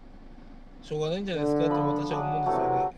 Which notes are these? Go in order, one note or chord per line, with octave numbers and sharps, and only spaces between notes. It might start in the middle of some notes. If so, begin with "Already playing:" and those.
D3
F3 B5
F#3 G#3 D4
E2 C3 F#3 A3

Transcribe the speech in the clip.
しょうがないんじゃないですかと私は思うんですよね。